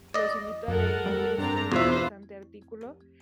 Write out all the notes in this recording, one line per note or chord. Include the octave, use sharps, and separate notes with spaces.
D5 D#5
F#2 A4 A#4 F#5
G3
G2 C4 D4 A#5
E2 B2 F4 B4 C5 E5